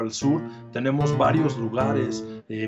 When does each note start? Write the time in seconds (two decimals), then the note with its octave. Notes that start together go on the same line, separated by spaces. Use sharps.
0.22 A#2
1.01 D3
1.13 C3
1.24 A#2
1.37 C3
1.80 A2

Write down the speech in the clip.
al sur tenemos varios lugares. Eh,